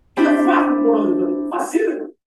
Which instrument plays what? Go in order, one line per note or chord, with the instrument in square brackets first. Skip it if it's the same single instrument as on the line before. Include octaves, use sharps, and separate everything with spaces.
[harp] C4 D4 E4 G4